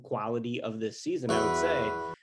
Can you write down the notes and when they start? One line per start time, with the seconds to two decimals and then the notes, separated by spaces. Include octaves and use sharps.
1.29 E2 F#4 B4